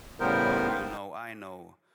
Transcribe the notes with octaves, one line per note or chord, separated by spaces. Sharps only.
A2 C#3 G3 B3 A#4 C5